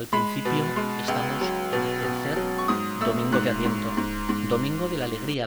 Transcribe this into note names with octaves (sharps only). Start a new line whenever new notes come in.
G#3 B5
B2
G#3
C#2
F#3
B2
B2
F#3
C#6
G#2 D#6
A3 E6
G#2 F#6
G#2
G#2
G#2